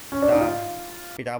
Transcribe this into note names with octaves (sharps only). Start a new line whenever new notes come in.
C#4
D4
D#4
F4